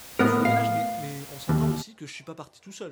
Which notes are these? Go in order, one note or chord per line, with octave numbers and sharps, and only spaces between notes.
A2 B3 A#4
F5
D#2